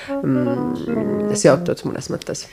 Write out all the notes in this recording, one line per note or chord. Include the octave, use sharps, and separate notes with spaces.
C#4
D4
C#4
B3
A#3
A3
G#3
F3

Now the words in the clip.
mm,, seotud mõnes mõttes.